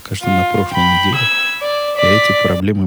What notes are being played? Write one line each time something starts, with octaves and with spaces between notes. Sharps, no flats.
F4
G5 B5
E6 G#6
D5
D5 B6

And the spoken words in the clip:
кажется, на прошлой неделе эти проблемы